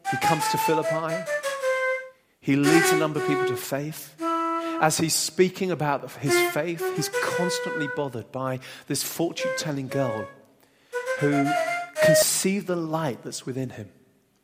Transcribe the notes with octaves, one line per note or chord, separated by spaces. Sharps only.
G5
G#5
A5
A5
E5
E5
D5
C#5
C5
F#4
G4
F#4
F#4
E4
F4
F#4
G4
B4
C5
B4
C5
C#5
B4
C5
C5
F5
F5
E5
F5
D#5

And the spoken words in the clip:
He comes to Philippi. He leads a number of people to faith. As he's speaking about his faith, he's constantly bothered by this fortune telling girl who can see the light that's within him.